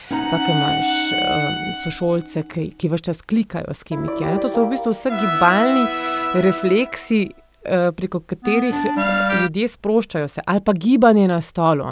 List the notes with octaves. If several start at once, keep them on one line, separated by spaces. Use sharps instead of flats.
C#4 D#4 F#5 A#5
E4
D5
G4
D5
A#3
B3 E4 E5
B3
D4
G3 F5
G4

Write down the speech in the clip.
Pa ki imaš um, sošolce, ki, ki vse čas klikajo s kemiki. To so v bistvu vse gibalni refleksi, preko katerih uh, ljudje sproščajo se, ali pa gibanje na stolu.